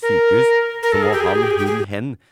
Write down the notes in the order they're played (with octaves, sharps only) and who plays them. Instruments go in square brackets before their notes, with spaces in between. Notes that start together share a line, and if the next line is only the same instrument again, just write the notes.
[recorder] A#4
A#4
A4
G#4
G4
G#4
G4
G#4
G4
G#4
G4
G#4